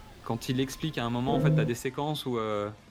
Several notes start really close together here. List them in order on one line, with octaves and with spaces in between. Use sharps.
A#3 E3 C4 D#3